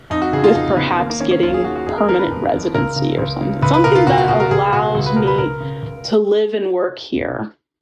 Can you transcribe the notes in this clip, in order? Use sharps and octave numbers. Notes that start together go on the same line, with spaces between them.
F2 D#4
F#4
C#3 G#4
F4
F2 D#4
C#3 B3
D#2 A#3
A#3
D#3 C#4
C#4
D#2 F4
G#4
D#3 F#4
F#4
F2 G#4
A#4
D#3 A#4
B4
F2
D#3
C#2 A#4
C#3
C#2
C#3
C#2 B4
B4
B2 A#4
F4
C#2 F#4
F#4
B2 F#4
A#4
C#2 G#4
B2 F#4
C#2
B4
B2 A#4
B4
C#2 A#4
C#3
C#2